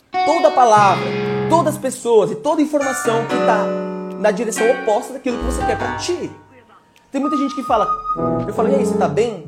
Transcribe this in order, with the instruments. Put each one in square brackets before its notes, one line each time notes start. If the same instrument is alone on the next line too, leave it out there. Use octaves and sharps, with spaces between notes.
[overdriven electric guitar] F#4
C2 G#4
[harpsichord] D5 F5 F#5
[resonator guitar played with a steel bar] C#3 D#4
[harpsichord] F#3 [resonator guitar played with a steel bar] G#3 D4 B4
[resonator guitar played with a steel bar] C#4 F#4 G5
[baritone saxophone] E2
[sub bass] A#1
[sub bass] G2 [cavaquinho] G4
[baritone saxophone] B2 [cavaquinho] D#4
[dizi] D#6
[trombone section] A#1 B2 E3
[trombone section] F#2 G#3 [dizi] A4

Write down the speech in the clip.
toda palavra, todas as pessoas e toda informação que está na direção oposta daquilo que você quer para ti. Tem muita gente que fala, eu falo, e aí, você tá bem?